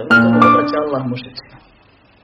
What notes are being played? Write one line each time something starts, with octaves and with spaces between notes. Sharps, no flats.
A#2 F6
D4
D6